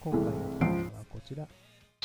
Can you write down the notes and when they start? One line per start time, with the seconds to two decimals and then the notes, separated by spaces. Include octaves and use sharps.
0.11 C2 C3 E3 G#3 A3
0.61 C#2 F3 C7 D7